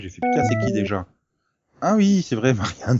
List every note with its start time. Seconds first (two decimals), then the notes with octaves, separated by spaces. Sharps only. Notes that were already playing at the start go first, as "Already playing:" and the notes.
0.22 B3 F#5
0.39 A2 F#5
0.49 E5
0.62 G3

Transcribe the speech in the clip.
J'ai fait, putain, c'est qui déjà? Ah oui, c'est vrai, Marianne.